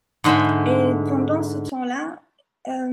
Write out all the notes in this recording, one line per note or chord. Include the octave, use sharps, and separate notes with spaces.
G#2 D3 G#3 C5 E5 B5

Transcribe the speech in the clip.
Et pendant ce temps-là,